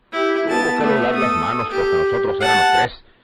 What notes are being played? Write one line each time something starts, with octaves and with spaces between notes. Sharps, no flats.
E4 G4
B3 A5
A3 B3
A4 D#6
G4
F#5 A5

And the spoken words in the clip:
Tuvo que doblar las manos porque nosotros éramos tres